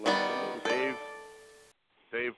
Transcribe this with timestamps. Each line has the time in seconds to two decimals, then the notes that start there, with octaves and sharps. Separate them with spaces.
0.06 D#3 G3 B3 D5
0.65 A4 D5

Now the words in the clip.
last time it was. there. Dave Dave